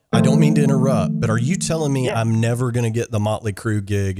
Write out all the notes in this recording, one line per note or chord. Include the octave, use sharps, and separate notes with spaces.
D#3 F3 A3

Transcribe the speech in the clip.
I don't mean to interrupt, but are you telling me yeah. I'm never going to get the Motley Crue gig?